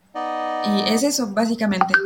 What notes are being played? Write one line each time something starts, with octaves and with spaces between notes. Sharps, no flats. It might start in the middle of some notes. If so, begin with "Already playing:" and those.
B3 D#4 D5 D#5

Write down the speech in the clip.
y es eso, básicamente.